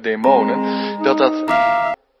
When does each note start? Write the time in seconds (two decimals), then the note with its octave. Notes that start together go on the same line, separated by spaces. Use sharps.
0.24 G#3 C4 A#5
1.00 D#4
1.48 E5 F5 A#5 D6 F6